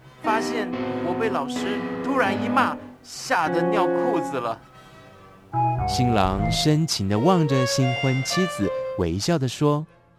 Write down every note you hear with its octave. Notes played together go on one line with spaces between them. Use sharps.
B3 D#4 G4
C4 F#4 C5
C4 G#4 B4
G#2 B3 D4
F3 C#4 F#4
B2 E4 G#5
C#2 G2 F#5
D#1
G#2 E3 F5
A#4
C#5
F5
D5
C5